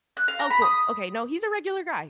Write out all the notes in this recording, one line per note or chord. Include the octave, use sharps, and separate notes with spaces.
F#6
F5
A#5
B5
D#6